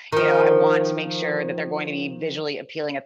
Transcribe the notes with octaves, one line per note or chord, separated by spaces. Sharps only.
D#3 F3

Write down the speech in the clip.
you know i want to make sure that they're going to be visually appealing at